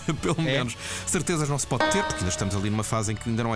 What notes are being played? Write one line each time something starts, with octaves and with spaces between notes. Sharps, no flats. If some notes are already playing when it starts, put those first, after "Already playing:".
D#4